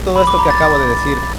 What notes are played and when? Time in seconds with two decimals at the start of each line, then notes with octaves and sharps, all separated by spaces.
0.16 B5
0.27 D6
0.39 A#5
0.50 A6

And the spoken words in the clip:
todo esto que acabo de decir.